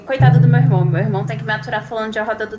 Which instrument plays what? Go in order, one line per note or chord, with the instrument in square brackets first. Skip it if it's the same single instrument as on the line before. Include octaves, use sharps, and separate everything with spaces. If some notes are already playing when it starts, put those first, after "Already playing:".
[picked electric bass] C3 D#3